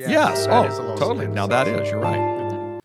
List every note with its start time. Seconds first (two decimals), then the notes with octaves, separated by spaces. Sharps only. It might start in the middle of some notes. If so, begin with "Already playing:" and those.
0.10 G#2
0.27 G4 A#4 E5
1.50 D5 C6
2.02 F4 A5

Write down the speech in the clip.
Yeah, yes. that oh, is a loss of totally. Now that is. You're right.